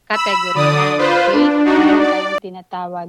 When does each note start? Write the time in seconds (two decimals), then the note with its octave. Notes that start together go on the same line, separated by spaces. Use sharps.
0.13 B5 E6
0.55 D3 D5 D#6
0.98 F4 B4 C5
1.33 D4
1.65 D4 D#4 F#4
1.99 D5